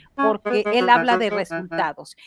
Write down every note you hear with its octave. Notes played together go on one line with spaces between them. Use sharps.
C#4
G#3
B3
G#3
F#3
E3
F#3
G#3
E3
E3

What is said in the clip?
porque él habla de resultados.